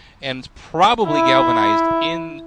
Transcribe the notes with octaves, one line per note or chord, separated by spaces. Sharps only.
E4 E5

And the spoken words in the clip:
and it's probably galvanized in